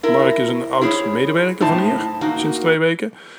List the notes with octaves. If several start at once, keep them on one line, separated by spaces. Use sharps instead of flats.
E4 A#4
E4 G#4 A#4 C5 C#5
A2 D#4 E4 C5 A5
A#3 D#4 F#4